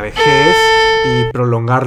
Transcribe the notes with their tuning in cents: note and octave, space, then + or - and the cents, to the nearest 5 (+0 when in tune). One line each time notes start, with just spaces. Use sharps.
A4 +20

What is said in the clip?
vejez y prolongar